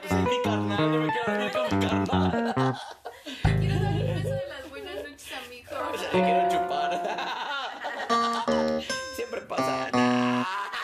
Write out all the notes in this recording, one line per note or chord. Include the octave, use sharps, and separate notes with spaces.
F#2
B4
G#2
D#3
A5
G#3
D#5
G2
G2
F#2
A#3
C3
G#1 C3
D4 B4
F3 F#3
F4
A#3
D#2
C5
C3
B2